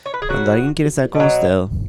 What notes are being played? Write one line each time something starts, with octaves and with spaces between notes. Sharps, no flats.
C#5
B4
G#4
C#3 F#3 F#4
B2
F#3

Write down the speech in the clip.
Cuando alguien quiere estar con usted,